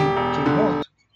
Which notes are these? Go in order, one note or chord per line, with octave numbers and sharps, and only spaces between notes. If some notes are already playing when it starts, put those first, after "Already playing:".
Already playing: E1 G4
E1
D3